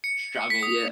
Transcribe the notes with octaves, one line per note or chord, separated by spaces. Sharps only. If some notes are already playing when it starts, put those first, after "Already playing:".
C#7
B6
D#6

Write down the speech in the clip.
struggle yeah.